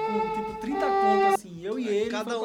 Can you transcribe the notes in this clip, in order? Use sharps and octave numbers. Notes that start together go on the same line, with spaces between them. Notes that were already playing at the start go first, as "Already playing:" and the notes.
Already playing: A4
G4